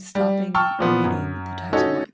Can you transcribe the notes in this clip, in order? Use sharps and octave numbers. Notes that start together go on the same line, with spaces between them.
G3
G5 A5 C#6 E6 F6
A#2 F3 B3
F#2
C#4 D#4 F#4 A4 C#5 D#5